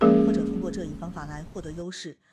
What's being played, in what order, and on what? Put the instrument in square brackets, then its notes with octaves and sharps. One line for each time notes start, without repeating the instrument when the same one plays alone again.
[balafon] F3 G#3 A#3 C#4 G#4 A#4